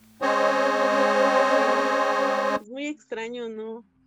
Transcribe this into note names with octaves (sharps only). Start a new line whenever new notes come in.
G#3 C4 C#4 C5 C#5 D#5